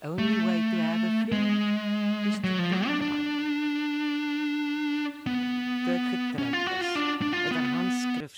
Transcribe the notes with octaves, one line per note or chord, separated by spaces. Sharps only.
A3
G#3
F#3
F3
F#3
D4
D4
B3
C#4
F4
F#4
F4
D4
D4
F4
B3